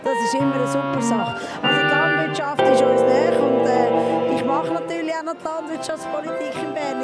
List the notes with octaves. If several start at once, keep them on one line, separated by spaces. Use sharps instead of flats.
A#4
C#3
A#3
F5
D3 D#3 B3 D4 G4 D5 F7
A#2 E3 G4 C5